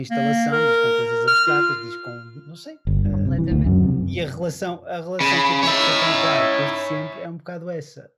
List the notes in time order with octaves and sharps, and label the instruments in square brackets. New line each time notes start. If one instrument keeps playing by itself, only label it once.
[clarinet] A#3
A#4
F6
F4
[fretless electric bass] G1
G2
C3
E3
D2
F#2
C3
[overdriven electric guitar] C#3 [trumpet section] B5
[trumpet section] C#4 D#4 E4 [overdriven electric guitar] C#5 E5